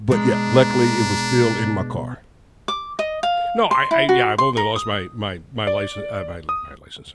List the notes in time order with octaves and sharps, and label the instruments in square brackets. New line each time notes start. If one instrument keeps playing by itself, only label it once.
[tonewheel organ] B2 [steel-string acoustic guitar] G#3 [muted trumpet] D4 [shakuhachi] A#5
[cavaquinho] D6
D#5
F5
C6
E4
F#4
C6
A#4
D#6
[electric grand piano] D5
D#6